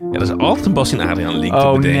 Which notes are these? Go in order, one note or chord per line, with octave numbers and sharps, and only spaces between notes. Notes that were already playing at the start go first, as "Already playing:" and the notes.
Already playing: F3 F4
F2
D4
A#3
D4
A#3